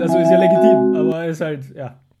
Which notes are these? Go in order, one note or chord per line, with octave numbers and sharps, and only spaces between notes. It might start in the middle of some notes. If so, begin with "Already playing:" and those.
Already playing: F#3 C4 E4
E5 G#5
E5 G#5
E5 G#5
G#3 C4 F#4 E5 G#5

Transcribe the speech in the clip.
Also ist ja legitim. Aber ist halt, ja,